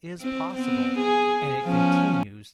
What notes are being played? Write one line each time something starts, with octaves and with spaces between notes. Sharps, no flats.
C4
B3 C4
G#4
F3 B3 C#4